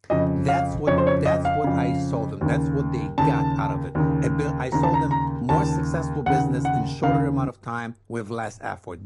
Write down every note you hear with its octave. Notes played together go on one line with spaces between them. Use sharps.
F2 C#3 D#5
F5
F2 C#3 C#5
C5
C#5
D#5
F5
F2 C#3
D#2 C#3
D#2 C#3 A5
D#2 C#3
D#2 C#3 A#5
A5
A#5
A#5
D#2 C#3 A5
D#2 C#3 F#5
F#5
D#2 C#3 F5